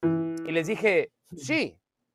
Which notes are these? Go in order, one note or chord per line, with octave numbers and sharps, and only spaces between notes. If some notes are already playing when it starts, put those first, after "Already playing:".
E3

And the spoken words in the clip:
Y les dije, sí,